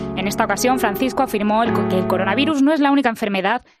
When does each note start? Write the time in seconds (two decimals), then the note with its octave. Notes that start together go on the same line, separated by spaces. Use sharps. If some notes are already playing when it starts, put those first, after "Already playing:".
Already playing: C#2 C#3 F#3 A3 G#4
0.57 G#4
0.66 G4
0.75 F#4
0.84 G4
1.65 A2 F#3 A3 G#4